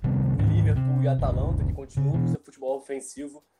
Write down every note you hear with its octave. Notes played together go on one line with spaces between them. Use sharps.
C3 D#3 G3 B3
D2 G#2 D#3 E3
C3
F#1 D2
C#3
B2 E3